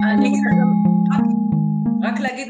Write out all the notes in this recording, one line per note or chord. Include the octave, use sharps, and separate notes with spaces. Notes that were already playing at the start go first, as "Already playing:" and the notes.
Already playing: G#3
C#4
F3 G#3
F3
A#3
D#3
A#3